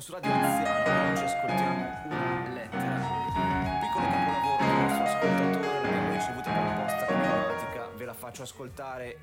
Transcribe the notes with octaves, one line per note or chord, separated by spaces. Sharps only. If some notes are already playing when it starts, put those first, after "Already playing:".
F2 C#3 G#3 G#5
F5
D#5
D#2 C#3 F#3 A#3 D#5
F5
F#2 C#3 F3 G#5
F#5
C2 A#2 F3
C2 C3 F#3 A#3 F#5
A#5
F#2 C#3 F#3 A#5
F#5
G#5
A#5
F#1 F2 C#3 G#5
G#5
A#5
G#5
C#2 C#3 F3 G#3 A#5
F#5
F5
D#5
F#2 C#3 F#3 A#3 A#4
F#4
G#4
G#1 F#2 D#3 G#4
G#5
F#5
A#1 G#2 F3 G#3 G#5
F#5
F5
D#5
F2 D#3 F#3 A#3 C#5
D#5
C#5
A#4